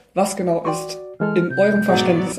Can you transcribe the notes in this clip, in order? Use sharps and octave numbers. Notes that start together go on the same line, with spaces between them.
F#4 D5 G5 C6 C#6
E3 G#3 A4 F6
C3 G6
G#2 B2 F#3 B3 G#4 D5 D#5 F#5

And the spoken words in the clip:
Was genau ist in eurem Verständnis